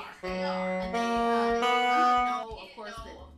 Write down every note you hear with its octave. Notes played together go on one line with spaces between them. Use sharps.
F#3
A#3
B3